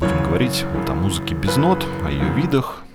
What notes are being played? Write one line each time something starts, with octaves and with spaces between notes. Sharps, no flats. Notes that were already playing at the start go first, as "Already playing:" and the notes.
F#1 F#2 C#3 E3 C#5
F#1 F#2 C#3 E3
F#1 F#2 C#3 E3 B4
F#1 F#2 C#3 E3